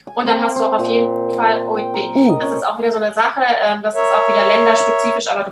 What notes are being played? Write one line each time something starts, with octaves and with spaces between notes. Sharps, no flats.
G#5
C4
C4
A#2
G5
A#4
D#5
C#4
A#4 C#5 E5